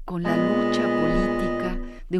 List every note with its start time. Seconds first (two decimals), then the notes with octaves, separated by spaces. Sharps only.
0.25 A#2 G#3 B3 D#5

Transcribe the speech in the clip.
con, la lucha política de